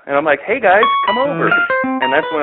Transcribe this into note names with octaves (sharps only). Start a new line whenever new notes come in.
C#6
B5
E3
F5
C5
C4
A#5
B4